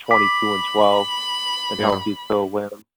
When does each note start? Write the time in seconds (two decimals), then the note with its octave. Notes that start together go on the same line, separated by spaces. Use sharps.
0.11 B5 D6 B6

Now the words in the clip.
22 and 12 and yeah. help you still win.